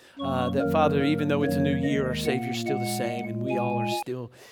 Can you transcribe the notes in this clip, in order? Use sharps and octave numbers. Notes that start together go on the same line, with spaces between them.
F#2 F#3 A#3 C#6
F#2 D#3 F#3 A#3 A#4
G#2 F#3 A#3
F#2 D#3 F#3 A#3 C#5
D#2 D#3 G#3 D#5
A#2 A#3 F#5
A#2 G#3 F#5
A#2 G#3
A#2 G#3 G#5